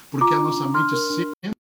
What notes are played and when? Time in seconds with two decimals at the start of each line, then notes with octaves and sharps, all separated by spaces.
0.21 F4 A#5 D6
0.39 D4
0.57 D4
0.74 D4 C6 F6
0.92 A#4
1.10 D4